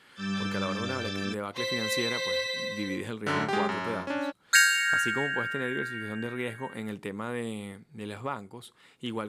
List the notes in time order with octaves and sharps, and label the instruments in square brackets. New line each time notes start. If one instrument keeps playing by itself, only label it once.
[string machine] G2 D6 E6 G6 A6
[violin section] C5 B6
[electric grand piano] F#2 D3
G#3 G4
F#2
C#4 D4
[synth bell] F6 G6 G#6 A#6 C#7 F7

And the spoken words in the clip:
Porque a la hora de una debacle financiera, pues divides el riesgo en cuatro pedazos. Así como puedes tener diversificación de riesgo en el tema de, de los bancos, igual